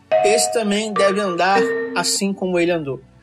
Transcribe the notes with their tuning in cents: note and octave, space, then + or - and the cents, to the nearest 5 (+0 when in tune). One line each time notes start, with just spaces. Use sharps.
D#5 +25 F#5 -25
A#4 +0 D6 +0
C4 +0 A#4 -25